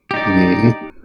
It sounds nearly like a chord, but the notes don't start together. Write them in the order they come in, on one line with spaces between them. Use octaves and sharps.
G4 D#4 D5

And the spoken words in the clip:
Mm-hmm.